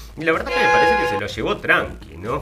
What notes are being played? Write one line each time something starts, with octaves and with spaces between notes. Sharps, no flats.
F4 B4 G#5